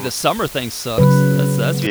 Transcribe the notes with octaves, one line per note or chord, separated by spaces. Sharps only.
C#3 F#3 B4